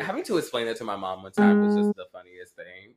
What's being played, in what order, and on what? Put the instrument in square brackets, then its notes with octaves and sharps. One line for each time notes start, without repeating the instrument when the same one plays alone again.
[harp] G#3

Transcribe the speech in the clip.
having to explain that to my mom one time was Mhm. just the funniest thing.